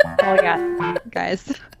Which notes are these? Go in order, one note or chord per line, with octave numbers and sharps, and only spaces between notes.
E2
G3 F#4
G#4
F4
E3 F3 A4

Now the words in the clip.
That's all I got, guys.